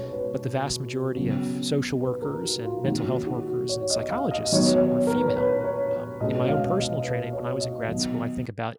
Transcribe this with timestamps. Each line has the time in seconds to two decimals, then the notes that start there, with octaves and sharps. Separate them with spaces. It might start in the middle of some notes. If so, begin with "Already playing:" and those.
Already playing: B2 G#3 C#4 C#5
0.13 B4
1.17 C#3 F#3 B3
2.01 B4
2.22 A#4
2.43 F#4
2.64 F4
2.85 D#3 A#3 C#4 F#4
3.27 F#4
3.69 C#5
3.90 D#5
4.11 F5
4.31 D#5
4.52 D#3 F#3 B3 C#5
4.74 C#5
5.07 A#4
5.15 B4
5.28 C#5
5.37 B4
5.64 C#5
6.20 B2 G#3 C#4 D#5
6.48 F5
6.76 D#5
7.04 B4
7.32 C#5
7.60 D#5
7.88 D#3 F#3 B3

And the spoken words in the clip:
but the vast majority of social workers and mental health workers and psychologists are female. Um, in my own personal training, when I was in grad school, I think about